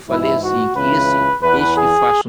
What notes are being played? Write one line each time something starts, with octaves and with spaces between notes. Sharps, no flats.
G#2 E3 E4
F#4
C#2 C#3 E3 B4
E2 E3 B4
G#4